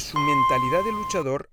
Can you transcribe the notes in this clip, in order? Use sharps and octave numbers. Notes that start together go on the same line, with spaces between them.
C6